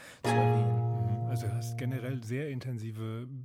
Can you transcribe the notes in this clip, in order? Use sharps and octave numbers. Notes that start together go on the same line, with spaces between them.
A#2 G#4 G#5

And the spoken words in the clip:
zu erwähnen. Mhm. Also du hast generell sehr intensive